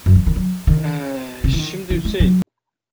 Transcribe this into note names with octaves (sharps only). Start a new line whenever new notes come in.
F#2
D#3
D#3
F#3
D#3
C#3
E3
D#3
E3
G#3
F#3